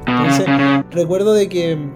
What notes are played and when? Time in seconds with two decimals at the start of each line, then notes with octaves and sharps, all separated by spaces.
0.08 B2
0.25 C#3
0.47 C#3
0.59 C#3